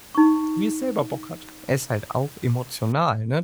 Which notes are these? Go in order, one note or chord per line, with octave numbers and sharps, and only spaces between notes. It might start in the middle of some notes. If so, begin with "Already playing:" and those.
D#4 C#6